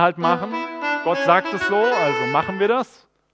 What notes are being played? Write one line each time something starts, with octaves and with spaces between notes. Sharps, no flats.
B3
E4
D4
C#4
E4
F#4
B4
A4